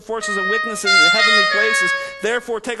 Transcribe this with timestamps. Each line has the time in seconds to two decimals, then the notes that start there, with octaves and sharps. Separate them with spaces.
0.21 D#5
0.86 F5
1.18 D#5
1.51 C#5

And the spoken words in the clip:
forces of weakness in the heavenly places. Therefore, take